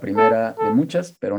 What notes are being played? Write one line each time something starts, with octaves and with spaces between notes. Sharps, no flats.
A4
A4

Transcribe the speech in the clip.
primera de muchas, pero